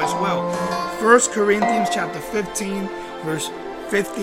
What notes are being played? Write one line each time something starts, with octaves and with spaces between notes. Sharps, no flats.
F3 A3 G5 B5
F#2
F4
A#3 F5 F#5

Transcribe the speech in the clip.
as well. First Corinthians chapter 15, verse 50